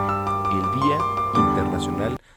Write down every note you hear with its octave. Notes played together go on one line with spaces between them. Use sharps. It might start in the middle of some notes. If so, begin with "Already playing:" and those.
Already playing: G2 G3 D6
E6
D6
D6
D6
C6
D6
D6
E2 D3 G3 D6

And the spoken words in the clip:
El Día Internacional